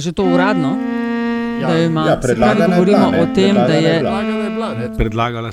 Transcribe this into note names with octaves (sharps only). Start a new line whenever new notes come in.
C4
A#3
A3
C4
A3
A3